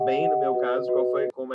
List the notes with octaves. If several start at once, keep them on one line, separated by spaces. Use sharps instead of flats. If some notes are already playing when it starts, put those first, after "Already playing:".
Already playing: G4 D#5 F#5
G4 D#5 F#5
F#4 B4 D#5
F#4 B4 D#5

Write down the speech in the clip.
bem, no meu caso, qual foi, como